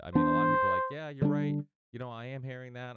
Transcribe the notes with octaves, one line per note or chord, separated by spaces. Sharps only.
E3 B3 D4 C5
D3 G3 B3 D4